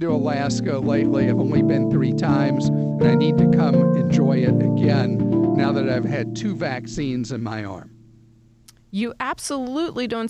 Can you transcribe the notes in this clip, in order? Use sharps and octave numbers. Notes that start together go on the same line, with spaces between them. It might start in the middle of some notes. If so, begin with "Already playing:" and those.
A#2 G3 A#3 C4
A#2 G3 A#3
A#2 G3 A#3 D4
E4
D4
A#2 G3 A#3
D3 A3 E4
D3 A3
D3 A3 D4
D3 A3
D3 F3 A#3 A#4
D3 F3 A#3
D3 F3 A#3 C5
D3 F3 A#3
A#2 G3 A#3 D4
A#2 G3 A#3
A#2 G3 A#3 D4
E4
F4
A#2 G3 A#3
A#2 A3